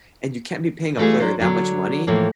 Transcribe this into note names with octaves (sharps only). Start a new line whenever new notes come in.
E3 G3 A3 D#4 F4 G#4
F#3 D4 C5
D3 F#3 D4
A2 E3 F3 A#3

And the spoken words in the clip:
And you can't be paying a player that much money